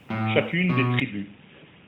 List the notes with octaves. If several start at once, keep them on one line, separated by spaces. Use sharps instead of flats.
A2
B2